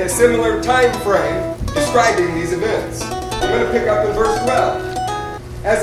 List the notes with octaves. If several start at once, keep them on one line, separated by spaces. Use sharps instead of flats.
G#2 E3 B3 E4
F#5
E4 E5
C#5
C#3 E3 B3 D4 D5
E4 E5
G#4
G#4
A3 A4
F#4
F#4
A3 A4
A2 E3 G#3 B3 D4 F#4 F#5
G#5
F#5
E5
F#4 F#5
F#5
D2 C#3 E3 G#4 G#5